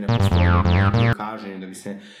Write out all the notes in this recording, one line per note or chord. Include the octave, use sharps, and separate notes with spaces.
A#2
G2
F2
F2
G2
A#2